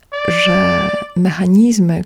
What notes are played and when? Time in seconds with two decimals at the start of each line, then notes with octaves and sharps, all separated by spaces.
0.14 D5